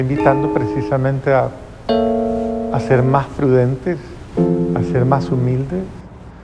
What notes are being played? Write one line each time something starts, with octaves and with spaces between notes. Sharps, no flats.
D#4 G#4 A5
A#3 A4 A#4 C#5 E5 F5
E3 F3 C4 F4 A4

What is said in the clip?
invitando precisamente a, a ser más prudentes, a ser más humildes,